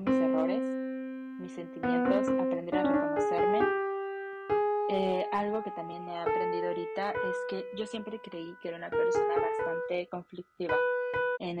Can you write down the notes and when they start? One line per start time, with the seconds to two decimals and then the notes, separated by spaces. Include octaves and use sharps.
0.07 C4
1.83 B3
2.05 C4
2.27 C4
2.72 D4
2.84 C#4
2.93 D4
3.16 G#4
3.38 G#4
3.60 G4
4.50 G#4
6.26 A4
7.15 B4
8.92 A#4
9.15 G#4
9.36 A4
9.59 B4
10.69 B4
11.14 B4